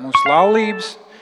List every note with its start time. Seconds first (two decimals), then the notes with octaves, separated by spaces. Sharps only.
0.15 C#6
0.26 F5
0.37 A4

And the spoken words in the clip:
Mūsu laulības,